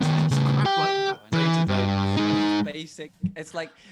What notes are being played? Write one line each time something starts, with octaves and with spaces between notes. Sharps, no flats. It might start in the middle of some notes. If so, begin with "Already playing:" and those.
D#3 B3
C#3 A3
G4 G5
E3
G2
G#3 D#4